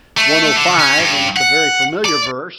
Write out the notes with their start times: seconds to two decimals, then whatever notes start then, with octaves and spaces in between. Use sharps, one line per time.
0.17 A3
0.56 D3
0.80 C#4
1.00 G2
1.37 F#5
2.05 D5